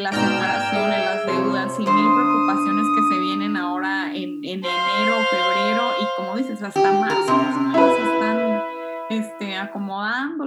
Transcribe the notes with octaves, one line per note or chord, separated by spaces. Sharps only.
G#2 B2 D5 G5 A#5 E6 F6
G#6
G#4 E5
C3 F3 C5 C#5
E2 D4 C5 D#6
C5 F5
G4
A#4
C3
E4 B4